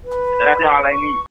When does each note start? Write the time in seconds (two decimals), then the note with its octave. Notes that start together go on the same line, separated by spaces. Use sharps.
0.05 B4
0.92 C#6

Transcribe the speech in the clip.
And That's, all I need.